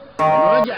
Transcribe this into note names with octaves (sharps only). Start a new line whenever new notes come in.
D#3